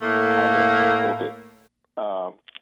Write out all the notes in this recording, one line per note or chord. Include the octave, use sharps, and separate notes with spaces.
A2 A3 A#3